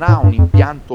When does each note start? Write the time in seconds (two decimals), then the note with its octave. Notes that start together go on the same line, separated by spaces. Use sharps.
0.08 A2
0.23 G2
0.39 F2
0.54 G2